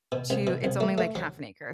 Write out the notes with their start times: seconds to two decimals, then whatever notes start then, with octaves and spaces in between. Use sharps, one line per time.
0.12 B2
0.30 C2
0.47 B2
0.64 C2
0.80 A3
0.98 A3
1.15 F#3